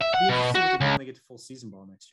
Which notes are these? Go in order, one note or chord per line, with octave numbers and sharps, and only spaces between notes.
E5
F#5
B2
F#4
C#2